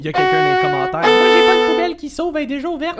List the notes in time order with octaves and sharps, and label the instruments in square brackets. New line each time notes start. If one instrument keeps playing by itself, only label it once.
[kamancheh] F#4
B3 A4